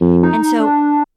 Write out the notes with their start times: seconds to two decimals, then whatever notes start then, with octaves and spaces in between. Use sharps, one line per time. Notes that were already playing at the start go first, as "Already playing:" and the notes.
Already playing: F2
0.23 D#4
0.60 D4